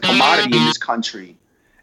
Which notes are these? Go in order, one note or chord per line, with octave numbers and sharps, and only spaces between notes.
F#3
G3
G#3
D#3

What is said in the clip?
commodity in this country